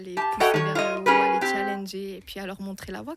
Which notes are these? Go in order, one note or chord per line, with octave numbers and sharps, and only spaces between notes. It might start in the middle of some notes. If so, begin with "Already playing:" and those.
G4 A5
F#4 A4 C#5 D#5 F#5 G5
D#3 C#5
F4 C#5 D#5
C#4 G#4 A#4 B4
C4 G4